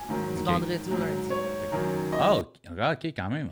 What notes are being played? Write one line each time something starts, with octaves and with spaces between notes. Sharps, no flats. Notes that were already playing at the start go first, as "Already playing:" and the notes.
Already playing: G#5
G#2 D#3 F#3
G#2 F#3
C#5
F#2 D#3 F#3
D#5